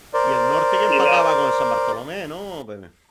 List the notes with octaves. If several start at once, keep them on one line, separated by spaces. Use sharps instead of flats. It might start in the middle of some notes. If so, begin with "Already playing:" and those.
A#4 C5 D5